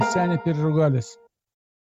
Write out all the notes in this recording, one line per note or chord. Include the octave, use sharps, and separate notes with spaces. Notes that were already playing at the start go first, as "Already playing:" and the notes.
A#4 F5 A#5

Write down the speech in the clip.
все они переругались.